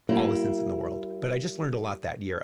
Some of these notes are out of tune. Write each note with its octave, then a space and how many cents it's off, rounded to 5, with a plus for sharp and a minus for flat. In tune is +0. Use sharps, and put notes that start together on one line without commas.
G3 -40 A#3 +0 E4 +25